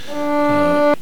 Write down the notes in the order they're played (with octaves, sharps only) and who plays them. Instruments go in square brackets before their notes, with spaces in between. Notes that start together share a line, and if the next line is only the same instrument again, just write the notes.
[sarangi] D4